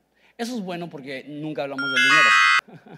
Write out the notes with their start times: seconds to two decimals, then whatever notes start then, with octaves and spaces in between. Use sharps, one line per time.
1.78 F6
1.96 F#6 G#6 C7 E7 F#7
2.10 C#6 D#6 A#6 B6 D#7
2.30 E6 G6 B6
2.42 C7